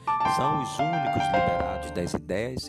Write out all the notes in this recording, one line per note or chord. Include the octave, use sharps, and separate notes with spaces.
A5 D6
A5
G5 C6
A5 D6
F5
G5
F5
G5
C5 F5